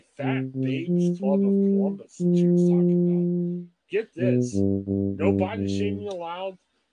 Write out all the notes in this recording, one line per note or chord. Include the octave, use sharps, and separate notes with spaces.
C3
C3
F3
G3
F3
B2
G2
G2
G2
G2